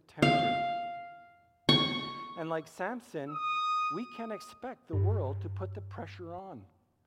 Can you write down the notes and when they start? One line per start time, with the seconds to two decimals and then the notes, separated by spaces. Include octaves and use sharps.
0.22 F5
1.69 C#6
3.29 D#6
4.93 G2